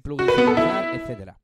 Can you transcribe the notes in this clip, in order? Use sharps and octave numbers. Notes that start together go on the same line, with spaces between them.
F#4
B4
B3
A4
E4